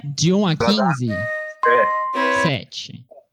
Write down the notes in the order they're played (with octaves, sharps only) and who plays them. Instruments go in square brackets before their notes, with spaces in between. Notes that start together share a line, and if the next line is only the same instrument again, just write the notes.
[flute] D#5
[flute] D#5 [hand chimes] C6
[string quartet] C4 E4 B4 [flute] C#5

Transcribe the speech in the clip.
de 1 a 15? É. 7.